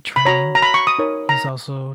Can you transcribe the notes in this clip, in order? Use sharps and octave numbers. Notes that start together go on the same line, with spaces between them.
B5
F#4 C#5 A#5
A#5
B5
C#6
D#6
D#4 A#4 C#5
A#5